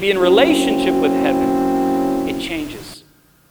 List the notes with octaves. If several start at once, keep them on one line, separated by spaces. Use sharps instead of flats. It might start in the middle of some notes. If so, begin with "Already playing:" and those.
F#3 A#3 C4 C#4 E4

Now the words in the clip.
be in relationship with heaven, it changes